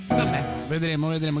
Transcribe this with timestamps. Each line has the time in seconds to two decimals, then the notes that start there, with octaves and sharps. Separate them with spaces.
0.10 D#2 B2 D#4 F#5